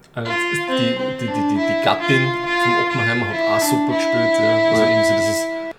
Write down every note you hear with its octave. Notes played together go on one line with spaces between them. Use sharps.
F4
C4
C4
D4
E4
F4
F4
F4
E4
D4
E4